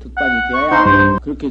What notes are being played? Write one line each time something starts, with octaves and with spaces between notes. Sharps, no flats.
F#5
C#6
D#4 C5 A#5 C6
G2 C5